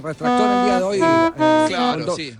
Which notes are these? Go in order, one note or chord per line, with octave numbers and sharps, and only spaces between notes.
B3
E4
D#4
B3